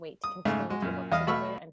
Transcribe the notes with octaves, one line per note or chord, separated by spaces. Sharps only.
D#6
G#2 C#3 A3
G#3 F#4
F#2 A#2
E2 D#5 F5 D#6
B2 A3 B5 C#6 E6 F6